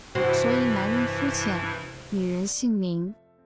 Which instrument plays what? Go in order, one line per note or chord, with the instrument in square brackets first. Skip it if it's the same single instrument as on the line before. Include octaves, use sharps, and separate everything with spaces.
[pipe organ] G2 E3 E4 [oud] C3 F#4 C5